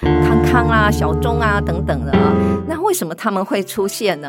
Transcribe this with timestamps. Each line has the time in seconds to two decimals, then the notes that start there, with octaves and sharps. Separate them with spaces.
0.03 D#2 D3 F4
0.97 G#4
2.13 F2 A2 G3 G#4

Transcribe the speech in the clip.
康康啊、小钟啊等等的啊，那为什么他们会出现呢？